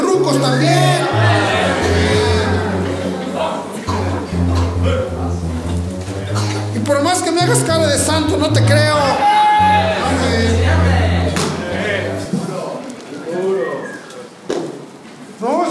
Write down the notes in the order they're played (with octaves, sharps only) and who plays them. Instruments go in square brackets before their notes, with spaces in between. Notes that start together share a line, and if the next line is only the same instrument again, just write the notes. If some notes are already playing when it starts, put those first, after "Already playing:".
[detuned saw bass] C#3
A2
G#2
F#2
F2
G2
F#2
F2
F#2
F#2
F2
F2
F#2
E2
F2
E2
F2
F#2
G2
G#2
C3
G2
F#2
F#2
A2
G#2
A2
F2
F#2
F2
F#2
G2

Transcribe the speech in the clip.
rucos también. Y por más que me hagas cara de santo, no te creo. No,